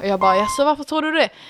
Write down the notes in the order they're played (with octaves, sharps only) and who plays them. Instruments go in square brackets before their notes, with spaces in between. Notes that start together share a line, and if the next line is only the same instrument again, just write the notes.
[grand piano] C6